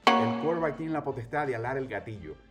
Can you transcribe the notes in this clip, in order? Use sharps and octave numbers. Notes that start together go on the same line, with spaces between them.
A#3 C#4 F#4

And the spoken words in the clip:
el quarterback tiene la potestad de alar el gatillo.